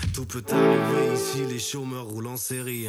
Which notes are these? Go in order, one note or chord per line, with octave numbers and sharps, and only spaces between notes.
E3 A3 C#4 E4 G4 A4